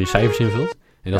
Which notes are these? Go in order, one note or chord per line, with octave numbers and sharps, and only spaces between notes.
F#4
G#4
A#4
A#4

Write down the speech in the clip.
je cijfers invult. En dat Ja.